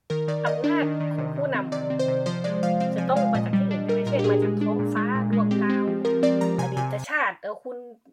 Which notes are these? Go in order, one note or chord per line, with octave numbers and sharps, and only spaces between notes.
D#3 A#4
D#3 D5
D#3 D#5
D4
D#3
D#3
C3
C3
C4
C3 D5
C4
C5
C3
F3 C5
G#3 D5
F3 F5
C4 F5
F3 G#5
G#3 F5
A#2 D#5
G3
D4
G3 A#4
A#2 A#4
G4
A#2 G#4
G#3
D4
A#2
G#3
A#2
G#3
C4 G4
C4
F3
F3 A#4
C4 D5
F3 A#5
C3 G#5
C3 G#5